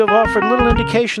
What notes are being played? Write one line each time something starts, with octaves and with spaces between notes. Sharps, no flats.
G#4
C4 A#4
F#4
A#3 G#4
D#3
C#3 A#4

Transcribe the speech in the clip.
have offered little indication